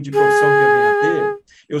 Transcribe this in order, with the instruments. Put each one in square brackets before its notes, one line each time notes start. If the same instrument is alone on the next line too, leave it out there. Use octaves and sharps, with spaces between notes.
[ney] G#4